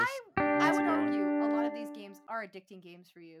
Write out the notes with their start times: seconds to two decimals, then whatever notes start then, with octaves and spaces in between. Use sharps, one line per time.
0.37 D4 G4